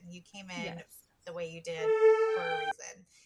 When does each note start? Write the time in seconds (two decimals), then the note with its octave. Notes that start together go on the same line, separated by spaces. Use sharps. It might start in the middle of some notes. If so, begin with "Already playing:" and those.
1.75 A4
2.25 G5